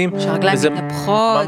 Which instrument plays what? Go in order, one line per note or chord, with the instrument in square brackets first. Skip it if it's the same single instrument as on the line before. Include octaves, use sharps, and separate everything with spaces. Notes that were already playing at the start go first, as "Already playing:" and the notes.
[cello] D3 [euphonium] G3